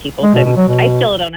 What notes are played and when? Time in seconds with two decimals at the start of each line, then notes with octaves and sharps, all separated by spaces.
0.23 G#3
0.34 B2
0.45 B2
0.57 F#3
0.68 B2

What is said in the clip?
people couldn't. I still don't